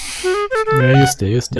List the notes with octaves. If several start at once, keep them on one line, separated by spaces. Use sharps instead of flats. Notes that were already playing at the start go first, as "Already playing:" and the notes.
F#4
G#4
C5
A4
A4
C5
F#5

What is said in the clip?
Nej, just det, just det.